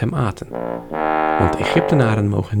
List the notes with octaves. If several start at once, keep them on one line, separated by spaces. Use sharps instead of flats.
A#1
D#2
G1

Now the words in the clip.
hem aten. Want de Egyptenaren mogen